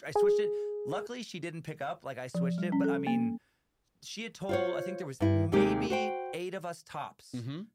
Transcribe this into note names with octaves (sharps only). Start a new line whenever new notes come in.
G#4
F3
G3
C#4
A4
A#3
F4 C5 C#5
G2 E4
D#2 C3 G#3 A#3 D#4 G4
F#4 C5 G5